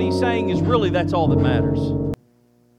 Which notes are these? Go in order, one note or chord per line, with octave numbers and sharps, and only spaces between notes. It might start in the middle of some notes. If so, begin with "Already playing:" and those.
Already playing: F#2 F#3 C4 D#4 F#4
G1 G2 E3
F#1 F#2 D#3 A3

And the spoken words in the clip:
he's saying is really that's all that matters.